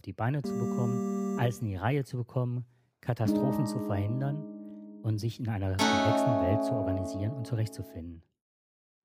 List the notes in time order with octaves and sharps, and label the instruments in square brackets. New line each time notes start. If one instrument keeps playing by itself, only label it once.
[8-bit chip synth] G3 A#3 G4
[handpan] G#3 D4 D#4
[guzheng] A3 C#4 D#4 F#4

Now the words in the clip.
die Beine zu bekommen, alles in die Reihe zu bekommen, Katastrophen zu verhindern und sich in einer komplexen Welt zu organisieren und zurechtzufinden.